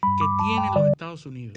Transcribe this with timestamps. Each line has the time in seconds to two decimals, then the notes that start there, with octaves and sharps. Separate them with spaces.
0.03 G2 G3 B5
0.21 D6
0.39 A5
0.58 G5
0.76 D3 G3 D5